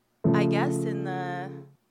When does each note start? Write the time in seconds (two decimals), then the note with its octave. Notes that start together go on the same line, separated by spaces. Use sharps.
0.24 C#3 F3 A3